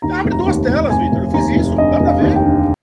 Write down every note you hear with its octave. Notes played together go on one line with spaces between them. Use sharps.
D#2 A#5
F1
A#5
D#2
F1
F1 G#5
F1
D#2 A#5
F1
D3 D#5
F1
F5
D#2
G5
D3